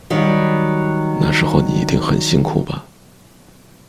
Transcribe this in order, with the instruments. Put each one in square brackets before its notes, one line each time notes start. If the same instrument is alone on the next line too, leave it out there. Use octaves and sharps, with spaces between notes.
[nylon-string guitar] D#3 F#3 G3